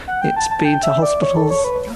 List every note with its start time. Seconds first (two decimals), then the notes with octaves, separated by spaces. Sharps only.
0.08 F#5
0.22 G5
0.36 A5
0.50 A5
0.65 G5
0.83 E5
1.02 D5
1.22 C#5
1.36 A4
1.50 C#5
1.64 B4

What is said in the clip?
it's been to hospitals,